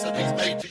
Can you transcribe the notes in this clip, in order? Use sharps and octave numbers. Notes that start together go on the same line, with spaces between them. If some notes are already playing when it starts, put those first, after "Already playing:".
Already playing: G#3 A#3
C3 D#3